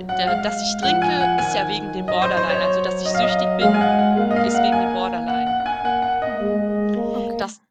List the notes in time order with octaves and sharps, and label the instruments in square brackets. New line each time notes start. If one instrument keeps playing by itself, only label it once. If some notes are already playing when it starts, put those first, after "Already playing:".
Already playing: [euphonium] F#3
[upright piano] F#5
[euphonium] G#3 [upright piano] F5
[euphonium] F3 [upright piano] F#5
[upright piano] G#5
F#5
[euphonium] D#3 [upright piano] G#5
[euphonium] F#3
[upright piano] D#5
C5
C5
C#5
D#5
F5
D#5
[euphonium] G#3 [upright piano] F5
[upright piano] G#5
F#5
F#5
[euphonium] A#3 [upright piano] F5
[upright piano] D#5
F5
F#5
G#5
F#5
F#5
F#5
G#5
[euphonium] A#3 [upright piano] F#5
[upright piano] F#5
D#5
[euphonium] G#3
A#3